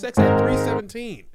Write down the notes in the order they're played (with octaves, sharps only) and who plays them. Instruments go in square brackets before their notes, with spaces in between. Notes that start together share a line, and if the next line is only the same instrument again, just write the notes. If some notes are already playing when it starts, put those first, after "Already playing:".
[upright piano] G#2 D#3 G#3 C4 [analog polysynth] A#4